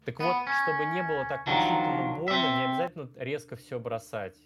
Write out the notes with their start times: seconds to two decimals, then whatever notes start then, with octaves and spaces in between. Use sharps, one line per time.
0.20 B3
0.47 C#4
1.47 D#3 F3 F#3 D4
2.28 C4 E5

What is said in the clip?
Так вот, чтобы не было так мучительно больно, не обязательно резко все бросать.